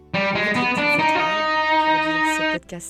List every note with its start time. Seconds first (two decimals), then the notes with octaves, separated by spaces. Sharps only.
0.14 G3
0.35 G#3
0.56 B3
0.78 D4
0.99 D#4
1.15 F4
1.20 D#4